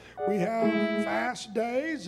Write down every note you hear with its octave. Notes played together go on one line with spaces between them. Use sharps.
G#4 D5 F#5
G#3 A3 E4 G#4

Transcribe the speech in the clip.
we have fast days.